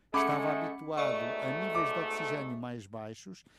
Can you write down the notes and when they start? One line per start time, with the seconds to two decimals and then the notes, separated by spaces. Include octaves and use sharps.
0.14 G#3 A3 C#4 F#5 B5 D6 C#7
0.97 G#2 B2 A3 D5 D#5 C#6
1.75 D6